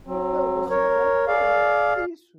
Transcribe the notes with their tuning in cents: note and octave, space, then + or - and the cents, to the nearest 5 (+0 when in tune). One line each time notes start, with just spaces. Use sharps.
F#3 +0 C4 +30
A#4 +0 C#5 +0
G#4 +35 D5 +0 F5 +0